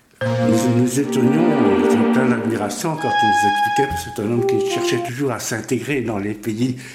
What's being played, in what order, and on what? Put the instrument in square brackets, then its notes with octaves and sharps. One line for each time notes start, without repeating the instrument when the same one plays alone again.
[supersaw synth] A#2 A#3 [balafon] C5
[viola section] A#3 B3 D4 G4
[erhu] G#5
[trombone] G4
F4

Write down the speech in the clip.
Nous, nous étonnions, on était en pleine admiration quand il nous expliquait, parce que c'est un homme qui cherchait toujours à s'intégrer dans les pays